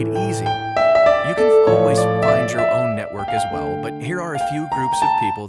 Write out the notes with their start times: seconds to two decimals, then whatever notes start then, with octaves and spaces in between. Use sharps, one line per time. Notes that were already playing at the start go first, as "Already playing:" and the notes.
Already playing: A2 E3 A3
0.16 G5
0.46 G5
0.77 E5
0.95 E5
1.06 D5
1.37 A4
1.67 A2 F3 A3 C#5
1.98 D5
2.22 E5
2.28 D5
2.58 E5
3.19 G5
3.28 F5
3.37 G5
3.50 D3 A3
4.35 F5
4.41 G5
4.72 A#5
4.93 G5
5.02 A5